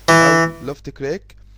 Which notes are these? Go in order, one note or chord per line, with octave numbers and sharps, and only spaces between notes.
E3